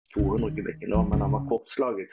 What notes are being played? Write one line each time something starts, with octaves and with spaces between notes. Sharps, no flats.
C#3
D#3
F3
C#3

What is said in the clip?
200 kubikken, da, men den var kortslaget,